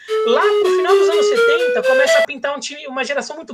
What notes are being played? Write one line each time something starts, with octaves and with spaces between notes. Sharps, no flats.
A4
G#4
F#4
G4
G#4
A#4
B4
C5
E5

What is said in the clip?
Lá para o final dos anos 70, começa a pintar um time, uma geração muito